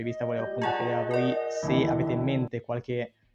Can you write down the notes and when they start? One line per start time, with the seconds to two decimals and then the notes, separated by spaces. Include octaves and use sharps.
0.02 D#5
0.38 G3 G6
0.62 F4 G#4 D5 F#5 G#5 A5
1.11 A#4 D5
1.63 D#2 D3 E3 E4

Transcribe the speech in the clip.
di vista volevo appunto chiedere a voi se avete in mente qualche